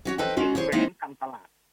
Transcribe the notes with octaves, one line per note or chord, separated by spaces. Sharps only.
C#4 F#4 C#5
F3 D#4 A4 B4 D#5 G5
G#3 C#4 F4 F#4
E4 G#4 C5 C#5
G#3 A#3 C4 D#4 E4